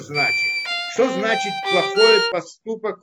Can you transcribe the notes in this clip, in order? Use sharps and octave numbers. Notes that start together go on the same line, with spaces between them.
D7
F5
C4
G5
G4 D6
A#4 F6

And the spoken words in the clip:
значит. Что значит плохой поступок